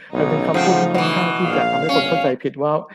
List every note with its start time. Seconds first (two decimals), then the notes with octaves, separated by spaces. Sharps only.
0.13 B1 C#3 A3 D#4
0.54 G#2 F3 C4
0.94 B2 E3
1.45 A#1 F5
1.89 G1 C#4